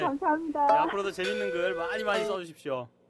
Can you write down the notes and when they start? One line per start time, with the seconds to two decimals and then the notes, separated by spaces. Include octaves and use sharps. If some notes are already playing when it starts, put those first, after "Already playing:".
0.69 E5
1.24 B4
2.14 A3 G#4